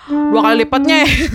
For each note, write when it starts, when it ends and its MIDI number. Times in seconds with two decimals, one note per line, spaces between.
0.10 0.66 62
0.72 0.99 61